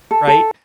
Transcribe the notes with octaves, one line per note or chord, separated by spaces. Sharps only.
A4
A4